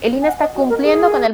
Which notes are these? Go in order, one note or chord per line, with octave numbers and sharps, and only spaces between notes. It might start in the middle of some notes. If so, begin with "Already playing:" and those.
G#5
F#5
D#5
F#4
A#4
G#4